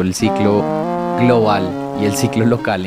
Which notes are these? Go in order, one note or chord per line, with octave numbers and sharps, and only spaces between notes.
A#3
G3 C4
C#4
D#3 A#3
G#3
F3 A#3
A#3
C4
A#3
D#3 A#3
C4
C#3 C#4
C4
C#4
C4
D#4